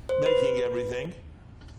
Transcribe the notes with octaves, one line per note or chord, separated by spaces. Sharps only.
C5
B4